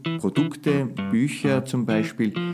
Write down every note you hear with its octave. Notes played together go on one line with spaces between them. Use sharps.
E3
E3
F2
G2
G#2
E3
F3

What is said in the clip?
Produkte, Bücher zum Beispiel,